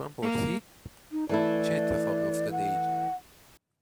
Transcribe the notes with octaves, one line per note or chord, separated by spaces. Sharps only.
A#3
D#4
E3 A3 E4 D5
F#5